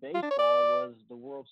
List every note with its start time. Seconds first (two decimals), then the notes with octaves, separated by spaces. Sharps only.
0.14 F4
0.22 D4
0.30 C#5
0.38 D5